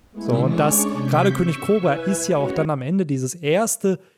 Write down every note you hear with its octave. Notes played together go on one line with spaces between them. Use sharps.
G#3 A3 B3 E4
G#3 C#4 D4 C#5 D5 C#6
C3 G6 B6
C#6 E6
E4 B4 G#5
G#3 C#4 F#4 C#5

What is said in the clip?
So, Nee, und nee. das, gerade König Cobra ist ja auch dann am Ende dieses erste